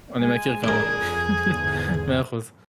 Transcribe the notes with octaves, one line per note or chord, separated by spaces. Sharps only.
G#3 G#5
D4 G#4 A#4 G#6
F2
E2 G#2 D3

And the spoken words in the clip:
אני מכיר כמה. מאה אחוז.